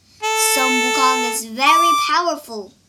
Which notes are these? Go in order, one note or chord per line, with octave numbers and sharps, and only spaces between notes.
A4
D6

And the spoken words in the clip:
Sun Wukong is very powerful.